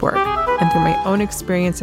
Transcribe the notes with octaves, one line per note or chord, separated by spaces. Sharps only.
G4
G#4
E5
B4
G#5